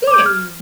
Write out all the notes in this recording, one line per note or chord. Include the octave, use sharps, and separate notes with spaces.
D6
G6
G#6
F6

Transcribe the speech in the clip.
て、うん。